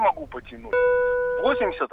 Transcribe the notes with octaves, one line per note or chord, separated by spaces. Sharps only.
B4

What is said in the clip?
могу потянуть. 80,